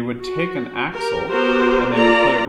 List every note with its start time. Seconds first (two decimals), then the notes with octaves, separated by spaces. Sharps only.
0.22 F#4
0.94 G4 A#4
1.31 B3 F#4 G4 A#4 C5
1.92 A#3 F4 A4 D5 A#5